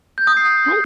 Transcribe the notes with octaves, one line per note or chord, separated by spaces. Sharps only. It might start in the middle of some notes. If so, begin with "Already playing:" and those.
G6
D#6
C7